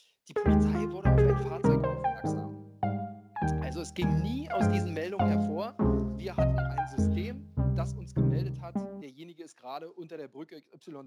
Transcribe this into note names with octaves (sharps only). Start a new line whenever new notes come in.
G#4
D#2 D#3 G#3 G4
F4
C2 C3 F3 G#3 G4
G#4
G4
C#2 C3 D#3 G3 A#4
C5
G5
G#2 D#3 G3
G#2 G3 F5
G#5
D#2 D#3 G3 G5
D#2 D#3 G3 G#5
F5
G2 F3 G#3 G5
G2 F3 G#3 F5
C#2 C3 F3 G#3
C2 C3 F3 D#5
F5
G5
F2 D#3 G#3
C#2 C3 G3
C#2 C3 D#3 G3
G3